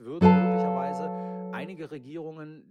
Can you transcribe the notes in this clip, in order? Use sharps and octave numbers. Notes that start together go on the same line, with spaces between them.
F#3 A4 B4 F5 A5